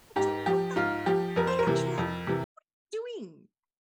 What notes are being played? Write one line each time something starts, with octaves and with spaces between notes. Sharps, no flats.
G#2 G4
F3 G4
G#2 F4
F3 G4
F2 A#4
C5
A#4
C3 E3
F2
C3 E3